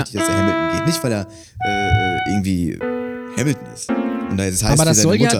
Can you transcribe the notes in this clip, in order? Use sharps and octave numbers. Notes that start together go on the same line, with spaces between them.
E4
F#5
B3 A4 B4
A3 A#3 C4 C#4 F4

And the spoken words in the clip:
möchte ich, dass er Hamilton geht. Nicht, weil er äh, irgendwie Hamilton ist. Und das heißt Aber das soll ja Mutter.